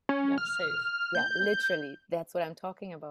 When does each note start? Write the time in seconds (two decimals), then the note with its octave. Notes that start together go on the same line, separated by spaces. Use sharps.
0.09 C#4
0.38 F6
1.15 G6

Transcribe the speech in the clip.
Ja, safe. Ja, yeah, literally. That's what I'm talking about.